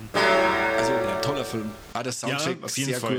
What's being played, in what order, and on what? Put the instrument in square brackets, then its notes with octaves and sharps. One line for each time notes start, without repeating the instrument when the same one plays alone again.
[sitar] A2 F#3 G3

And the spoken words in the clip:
Also Ja. toller Film. Auch der Soundtrack Ja, sehr Fall.